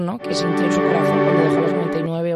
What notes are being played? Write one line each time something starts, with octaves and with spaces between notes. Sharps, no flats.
D3 G3 D4 F#4 G4 A4